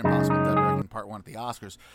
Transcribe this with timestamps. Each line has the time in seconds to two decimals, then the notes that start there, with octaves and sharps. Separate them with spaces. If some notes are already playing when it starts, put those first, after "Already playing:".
0.04 F#2 C#3 G#3 C#4 D#4
0.30 D#4
0.57 G#4